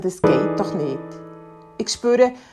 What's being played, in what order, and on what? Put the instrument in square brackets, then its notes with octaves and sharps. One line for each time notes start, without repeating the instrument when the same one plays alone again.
[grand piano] E3 D#4 G#4 A4 B4 D5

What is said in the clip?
das geht doch nicht. Ich spüre,